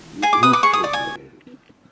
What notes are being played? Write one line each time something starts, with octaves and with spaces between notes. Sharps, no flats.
G#4 G#5
D6
B4 D#6
D6
G#4 C#6
D#6
D5 D6
G#5